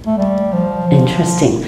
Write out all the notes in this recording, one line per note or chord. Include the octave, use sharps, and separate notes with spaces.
A3
G3
F3
F3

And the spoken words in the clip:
Interesting，